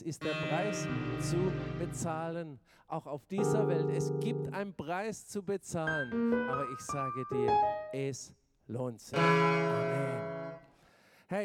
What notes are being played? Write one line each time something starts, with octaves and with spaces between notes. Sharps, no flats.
D3 D#3 F3 G4
A#1 B2
D3 F3 B3 G4 G#4 A#4
G6
A#3
B4
D#6
D6
G#4
G#5
D#5
C#3 E3